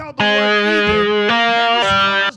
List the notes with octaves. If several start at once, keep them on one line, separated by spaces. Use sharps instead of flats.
G#3
A#3
G3